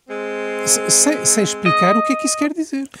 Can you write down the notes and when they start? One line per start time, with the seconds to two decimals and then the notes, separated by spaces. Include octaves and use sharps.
0.09 G#3 C4
1.66 D#5